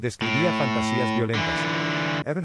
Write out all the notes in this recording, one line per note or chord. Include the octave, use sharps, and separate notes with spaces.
A2
D3 E3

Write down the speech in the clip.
describía fantasías violentas. Evan